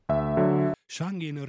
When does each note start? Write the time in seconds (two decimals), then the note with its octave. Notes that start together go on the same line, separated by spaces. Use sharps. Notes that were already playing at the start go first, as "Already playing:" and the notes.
0.09 D2 E5
0.37 D3 F#3